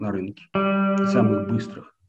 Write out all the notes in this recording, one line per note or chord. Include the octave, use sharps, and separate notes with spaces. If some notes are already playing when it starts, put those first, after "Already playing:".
G3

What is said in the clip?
на рынке и самых быстрых.